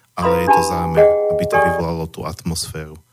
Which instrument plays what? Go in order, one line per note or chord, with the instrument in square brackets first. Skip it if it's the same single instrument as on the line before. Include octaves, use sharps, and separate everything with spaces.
[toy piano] E4 B4 F5 B5 C6 D#6
D4 G4 G#5 A5 B5
G#4 D#5 F#5 G5
G4 A4 D5 G5 G#5 C#6